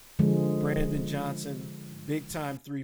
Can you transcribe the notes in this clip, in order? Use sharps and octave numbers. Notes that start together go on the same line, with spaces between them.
D3 F3 G#3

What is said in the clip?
Brandon Johnson, big time three